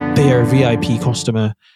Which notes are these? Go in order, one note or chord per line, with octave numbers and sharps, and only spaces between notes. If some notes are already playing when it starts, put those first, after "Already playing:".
Already playing: F#2 D3 F3 B3